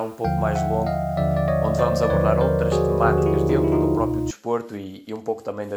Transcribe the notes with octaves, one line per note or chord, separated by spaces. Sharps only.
D#2 D3 F3 F5 G5
E5 F#5
D#5 F5
D#2 D3 F3 D5 E5
D5
C#5 D#5
C5 D5
D5
D#2 D3 F3 B4 C#5
A#4 C5
F#4 G#4
D#2 D3 F3 F#4 G#4
G4
E4 F#4
D#4 F4
E4
D#4 F4
C#2 B2